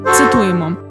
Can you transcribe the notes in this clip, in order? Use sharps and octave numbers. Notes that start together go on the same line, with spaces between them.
F#4 A4 C5